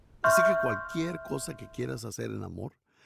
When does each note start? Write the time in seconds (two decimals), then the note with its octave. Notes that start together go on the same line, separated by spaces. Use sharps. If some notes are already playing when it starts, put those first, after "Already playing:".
0.24 E5 C6 C#6 F6 G6